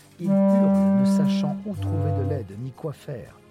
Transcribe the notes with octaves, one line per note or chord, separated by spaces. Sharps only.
G3
G2